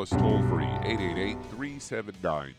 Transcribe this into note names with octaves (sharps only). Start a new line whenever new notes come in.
B1 G2